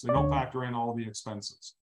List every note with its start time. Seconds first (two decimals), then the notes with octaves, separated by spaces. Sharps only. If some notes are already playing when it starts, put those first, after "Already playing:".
0.09 D5
0.16 D2 D3 C#5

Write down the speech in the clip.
They don't factor in all the expenses.